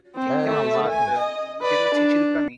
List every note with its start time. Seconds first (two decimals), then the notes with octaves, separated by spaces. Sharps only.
0.16 C4
0.46 A3 E5
0.89 G#5
1.19 D#5
1.62 B4 D5
1.95 D4